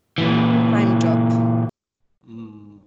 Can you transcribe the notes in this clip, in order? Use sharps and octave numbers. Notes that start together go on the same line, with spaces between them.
A#2 E3